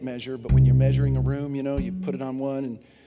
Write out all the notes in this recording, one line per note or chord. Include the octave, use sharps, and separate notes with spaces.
C2
F#3